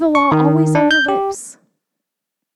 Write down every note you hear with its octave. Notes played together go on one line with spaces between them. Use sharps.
C#6
D#3
D4
G6
G4